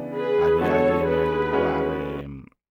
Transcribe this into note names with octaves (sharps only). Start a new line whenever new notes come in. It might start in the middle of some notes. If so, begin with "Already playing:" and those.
Already playing: C#3 E3 B3 D4
G#4 B4
D3 G#3 B3 F#4 A4 C#5
G#4 B4
E3 G#3 C#4 F#4